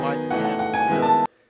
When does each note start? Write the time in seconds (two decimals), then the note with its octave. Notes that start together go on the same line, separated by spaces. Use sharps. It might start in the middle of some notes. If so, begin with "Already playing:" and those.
Already playing: D#3 F#3 B3 D#4 G#5
0.31 E3 A3 D#4 F#5
0.44 F#5
0.59 F#5
0.74 G#5
0.88 D#3 G#3 B3 E4
1.02 A5